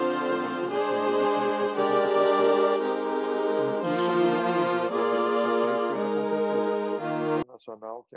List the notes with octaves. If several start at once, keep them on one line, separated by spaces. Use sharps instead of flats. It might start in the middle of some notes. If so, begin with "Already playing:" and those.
Already playing: D3 F3 C4 F4 C5
G#3 D4 G#4 C5
G#3 D4 G4 A#4 D5
G#3 C4 D#4 G4 A#4
F3 A#3 F4 C5
A#3 F4 G#4 D5
G#3 D#4 A#4
D#3 A#3 F4